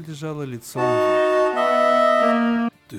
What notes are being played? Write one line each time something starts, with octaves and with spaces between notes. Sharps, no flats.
D#4 F#4 A5
B3 D#5 E5
A#3